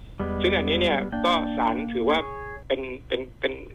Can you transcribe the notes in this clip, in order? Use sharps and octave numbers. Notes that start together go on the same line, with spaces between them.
E2 G3 G#3 B3
A#3 D4 G5
G#4 C#5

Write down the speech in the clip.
ซึ่งอันนี้เนี่ยก็ศาลถือว่าเป็นเป็นเป็น